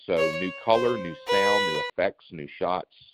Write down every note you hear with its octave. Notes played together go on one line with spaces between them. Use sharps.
C#5
C5
B4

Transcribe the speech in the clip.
So new color new sound new effects new shots